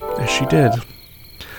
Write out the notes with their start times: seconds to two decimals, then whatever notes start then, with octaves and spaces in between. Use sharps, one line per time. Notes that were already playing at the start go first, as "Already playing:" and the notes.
Already playing: G3 A4
0.08 B4
0.27 C4 E4 C5
0.47 F5